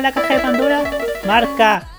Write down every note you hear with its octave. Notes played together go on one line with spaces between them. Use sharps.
E4 D5
E5
D5
E4 E5
D5
E5
A#4 D5
E5
C#4 D5
E5
D5
A#4 E5
D5
E5
E4 D5
E5
C#4 D5